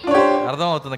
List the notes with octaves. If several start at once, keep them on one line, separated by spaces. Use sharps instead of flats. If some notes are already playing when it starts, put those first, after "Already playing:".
D4 F4 G4 C5 C#5